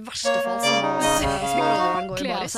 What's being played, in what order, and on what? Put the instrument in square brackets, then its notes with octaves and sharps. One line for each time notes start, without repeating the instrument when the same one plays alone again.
[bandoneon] A#3 [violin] C#5
[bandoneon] A#3
[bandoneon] C#3 [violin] D5
[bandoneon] D#4
[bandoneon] C#3 [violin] D#5
[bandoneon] C#3
[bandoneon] C#3 [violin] F5
[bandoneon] D#4
F#4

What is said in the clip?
verste fall så må, uh, så må rådgiveren gå i baris?